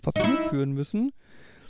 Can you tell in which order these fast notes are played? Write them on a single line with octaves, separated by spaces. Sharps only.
D#4 F#4 E4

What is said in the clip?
Papier führen müssen.